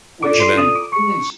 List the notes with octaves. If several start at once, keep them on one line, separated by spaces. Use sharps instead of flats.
F4 A4 D5 D6 D7
C6 C7
D#6 D#7
D6 D7
C#6 C#7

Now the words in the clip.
which impugns